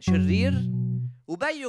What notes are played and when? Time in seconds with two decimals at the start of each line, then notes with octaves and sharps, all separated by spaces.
0.07 F#2 F#3
0.29 F#2
0.51 B2
0.73 B2